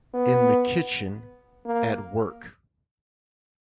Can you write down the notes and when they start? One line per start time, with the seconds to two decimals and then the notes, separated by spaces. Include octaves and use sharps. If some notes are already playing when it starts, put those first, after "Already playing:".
0.14 B3
1.66 A#3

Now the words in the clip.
in the kitchen at work.